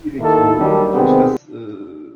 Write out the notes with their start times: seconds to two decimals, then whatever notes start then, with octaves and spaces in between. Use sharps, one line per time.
0.20 D#2 D#3 A#3 E4 A4
0.59 D#2 D#3 F#3 G3 D4
0.93 C3 D#3 G#3 B3 C4